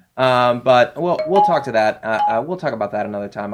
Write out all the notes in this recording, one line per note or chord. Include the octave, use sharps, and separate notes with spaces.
D#5
G#5
G#5